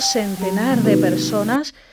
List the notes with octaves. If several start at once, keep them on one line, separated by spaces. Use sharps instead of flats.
G5
F#3 G4 A#5
C3 D#3 F#3 G#3 A#3 C4
D#4 F#4 G4 B4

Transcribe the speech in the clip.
centenar de personas